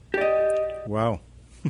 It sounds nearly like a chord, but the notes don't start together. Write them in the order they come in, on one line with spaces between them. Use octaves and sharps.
G4 D5 D#5